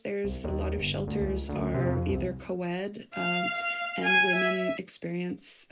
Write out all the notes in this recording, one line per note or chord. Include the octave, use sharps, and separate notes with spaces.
C2
D#2
G1
D2
C#2
D2
C3
F2
C2
F5
F5
G#5
E5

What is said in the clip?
there's a lot of shelters are either co-ed, um, and women experience